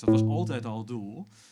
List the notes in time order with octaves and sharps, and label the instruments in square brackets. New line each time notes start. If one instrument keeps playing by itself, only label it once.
[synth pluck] A2